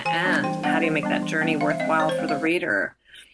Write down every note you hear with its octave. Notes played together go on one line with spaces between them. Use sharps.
E3 G#5
G3 B3 D4
E3 G5
G3 B3 D4 F#5
E3
G3 B3 D4
E3
G3 B3 D4
E3 F5
E5
G#3 C4 D#5
E3 C#5
C5
G#3 C4
F5